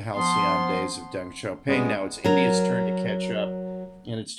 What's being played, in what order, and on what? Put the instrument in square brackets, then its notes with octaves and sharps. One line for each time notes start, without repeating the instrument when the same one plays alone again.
[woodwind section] F3 B3 [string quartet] C6
[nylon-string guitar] G3 C#4 D5 [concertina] G#3 B3
[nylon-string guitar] F#3 A#4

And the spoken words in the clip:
halcyon days of Deng Xiaoping. Now it's India's turn to catch up, and its